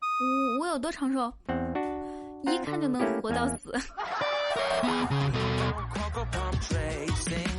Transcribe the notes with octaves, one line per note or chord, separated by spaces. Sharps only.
D#6
E2 C4 F#5
D4 F#4
C4 F4 F#5 A#5
D3
A3 A#3 C#4 E4 G4
E2 A#3 F5 G#5
D5
A#4 C#5
B3 G#4
C#3
B2 A4